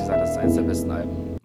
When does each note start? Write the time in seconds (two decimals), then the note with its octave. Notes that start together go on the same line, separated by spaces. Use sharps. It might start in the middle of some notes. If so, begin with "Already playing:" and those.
Already playing: E1 E2 F5
0.12 E5
0.42 F1 E2 E3